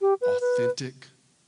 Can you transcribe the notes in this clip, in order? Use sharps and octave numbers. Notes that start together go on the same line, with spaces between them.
G4
B4
B4